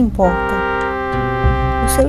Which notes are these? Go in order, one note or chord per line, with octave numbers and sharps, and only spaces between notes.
C4 G4 A#4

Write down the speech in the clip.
importa. O seu